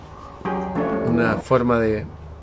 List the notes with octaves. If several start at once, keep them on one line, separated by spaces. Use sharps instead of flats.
F#3 G4 G#4
F3 A3 C#4 D4 C#5
G3 A3
E3
F#3 A#3 D4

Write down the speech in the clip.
Una forma de